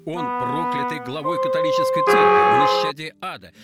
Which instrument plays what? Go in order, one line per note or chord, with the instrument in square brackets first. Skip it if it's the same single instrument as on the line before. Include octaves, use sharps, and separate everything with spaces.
[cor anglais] B3
C5
[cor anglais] F#3 [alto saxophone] G#4
[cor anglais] C5